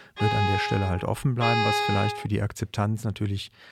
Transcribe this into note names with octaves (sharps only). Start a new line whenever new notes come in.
G#4
G#4